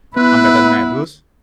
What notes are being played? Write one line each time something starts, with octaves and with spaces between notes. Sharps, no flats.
B3 E4 B4 F#6